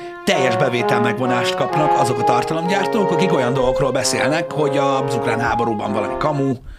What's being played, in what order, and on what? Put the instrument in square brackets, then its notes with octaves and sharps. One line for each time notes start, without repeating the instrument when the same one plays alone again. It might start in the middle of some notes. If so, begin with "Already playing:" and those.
Already playing: [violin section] F4
[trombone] F#3
G#3
[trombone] F#3 [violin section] F#4
[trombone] F3 [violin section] G#4
[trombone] D#3
[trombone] C#3 [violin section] A#4
[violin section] C5
[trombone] C3 [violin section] C5
[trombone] C#3 [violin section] C5
[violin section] A#4
G#4
[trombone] C3 [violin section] F4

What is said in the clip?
teljes bevétel megvonást kapnak azok a tartalomgyártók, akik olyan dolgokról beszélnek, hogy az ukrán háborúban valami kamu,